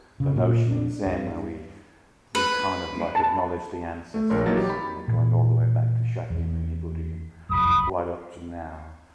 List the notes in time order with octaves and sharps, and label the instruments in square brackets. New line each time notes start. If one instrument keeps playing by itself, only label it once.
[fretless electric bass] C#3
A#2
D4
G2
[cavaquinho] B4
[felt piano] A5
[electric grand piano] A3
A#1 A#4 C#5 C6
E3 F#3 A#3 D#4 A6
G4
B5
[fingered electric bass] A#2 E3
E2
[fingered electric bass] F1 C2 F#2 [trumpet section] B5 D#6